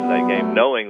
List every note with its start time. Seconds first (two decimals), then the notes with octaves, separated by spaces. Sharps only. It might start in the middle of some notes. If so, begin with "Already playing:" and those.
Already playing: G3 B3
0.14 F#3
0.35 F#3 A3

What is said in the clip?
to that game, knowing